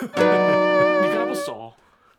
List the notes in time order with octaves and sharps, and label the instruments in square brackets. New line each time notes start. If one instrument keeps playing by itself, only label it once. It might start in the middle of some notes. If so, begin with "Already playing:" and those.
[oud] F#3 D#4 B4 [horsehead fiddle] D5